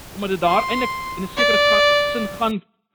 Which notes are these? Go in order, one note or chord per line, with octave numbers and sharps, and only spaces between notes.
C6
D5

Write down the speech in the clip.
omdat dit daar eintlik in 'n sekere sin gaan